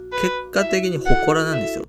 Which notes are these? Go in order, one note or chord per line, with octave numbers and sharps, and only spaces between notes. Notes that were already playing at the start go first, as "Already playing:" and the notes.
Already playing: F#4
B4
E4 E5
F#4
F#4
A4 F#5
E4
E5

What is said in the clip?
結果的に祠なんですよ。